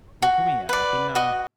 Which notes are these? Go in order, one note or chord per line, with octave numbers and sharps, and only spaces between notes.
F#4
B4 D5
F#4 D#5